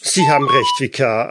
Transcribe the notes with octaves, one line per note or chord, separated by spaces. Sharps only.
A5
D6
C#6
B5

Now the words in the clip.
Sie haben recht, Vikar.